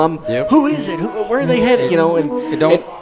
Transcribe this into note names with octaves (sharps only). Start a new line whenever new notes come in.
D#5
F4
D3
E4
F#5
E3
B4
G3
D4
B3
D#4
F#4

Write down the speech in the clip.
I'm Yep. who is it? Who, where are they headed? you know, and It don't and-